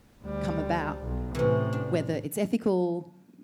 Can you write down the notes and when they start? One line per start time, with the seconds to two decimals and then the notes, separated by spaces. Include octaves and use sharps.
0.21 D2 G3
1.00 B1
1.35 A2 C3 E3 C#4
1.73 D4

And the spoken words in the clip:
come about, whether it's ethical,